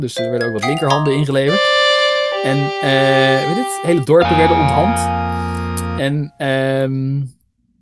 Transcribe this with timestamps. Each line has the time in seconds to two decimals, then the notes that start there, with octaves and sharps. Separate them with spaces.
0.17 C5 E5
0.41 G#6
0.62 E5 F#5 G5 D#6 B6 C7
0.77 F7
0.90 D#5 A#5 C6 D6 D#6 G#6
1.06 G4
1.48 C5 D5
2.34 G4
4.22 F2 A#3 F5 G#5 D#6